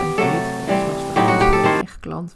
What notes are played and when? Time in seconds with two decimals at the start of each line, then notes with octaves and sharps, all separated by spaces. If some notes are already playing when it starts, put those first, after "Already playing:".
Already playing: B3 G4
0.18 C3 F#3 A3 A4
0.67 E3 G3 C4
1.16 A2 F#3 C4 D#4 G4
1.28 F#4
1.41 G4
1.53 A4
1.64 D#3 A3 C4 E4 C5